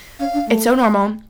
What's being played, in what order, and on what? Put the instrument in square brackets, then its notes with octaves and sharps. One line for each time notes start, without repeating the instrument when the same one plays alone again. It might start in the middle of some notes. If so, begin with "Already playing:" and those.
[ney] C#4 [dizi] F5
[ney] D4
A3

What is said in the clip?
It's so normal.